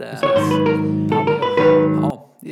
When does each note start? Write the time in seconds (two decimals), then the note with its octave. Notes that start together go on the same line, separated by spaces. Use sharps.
0.23 C#5
0.35 G#2 D#3 F#3 C5
0.51 B4
0.66 A#4
1.12 A4
1.27 A#4
1.42 B4
1.57 G#2 D#3 F#3 B4